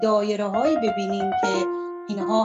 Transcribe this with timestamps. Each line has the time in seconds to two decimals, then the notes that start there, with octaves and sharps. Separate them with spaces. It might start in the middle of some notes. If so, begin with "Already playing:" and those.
Already playing: F5
0.54 F5
0.65 D#5
0.76 F5
0.87 F5
1.10 F5
1.20 F#5
1.32 F#5
1.43 A#4
1.54 F4
2.20 F4